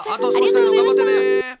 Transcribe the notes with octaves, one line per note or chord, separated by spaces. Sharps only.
G3 D4 F4 G4 B4
G4
A4
A4